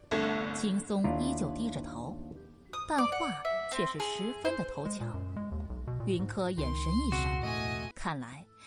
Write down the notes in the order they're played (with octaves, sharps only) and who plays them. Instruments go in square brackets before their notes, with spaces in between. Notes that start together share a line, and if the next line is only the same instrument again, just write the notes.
[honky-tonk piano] G1 C2 D3 A3 A4 G#6
[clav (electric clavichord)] D#2 D4 E4 F4 A#5
[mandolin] D#6
D5
F#5
E5
C4
G#4
C5
[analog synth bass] G#3
A#2
F#2
G#3
D#2
B1
B2
A#2
G#2
[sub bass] C#2 [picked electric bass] D#3 [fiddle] C6
[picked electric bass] E1 C#3 C4 [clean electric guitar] F#4
[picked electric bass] E1 A3 [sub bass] A2 [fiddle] D#5 G#5